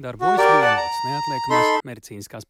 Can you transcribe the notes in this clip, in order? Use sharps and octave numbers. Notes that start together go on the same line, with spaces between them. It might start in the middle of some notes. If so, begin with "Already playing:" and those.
F#4
G4 A#4 D5
D5 F#5 A5
A#5
D#4 A4 B5 C6